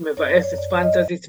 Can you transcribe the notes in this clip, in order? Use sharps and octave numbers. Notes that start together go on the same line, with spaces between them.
F#2 C#5
D5
C#5
F#2 D5
C#5
D#5
D5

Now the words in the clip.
מבאסת פנטזית